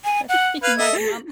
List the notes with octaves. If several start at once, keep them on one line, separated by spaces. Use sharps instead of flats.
G#5
F#5
B4 F5 G#6
A4 D#5 E5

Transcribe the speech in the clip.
i magman.